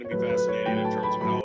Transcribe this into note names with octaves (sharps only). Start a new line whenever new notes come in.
C#5
A2 F#3 A3 B4
B4
C#5
A2 F#3 A3 G5
A5
B5
A2 F#3 A3 B5